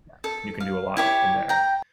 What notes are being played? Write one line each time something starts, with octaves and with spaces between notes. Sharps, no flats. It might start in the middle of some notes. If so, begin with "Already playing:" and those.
A4
F5
E4 G4 C#5
G5 A#5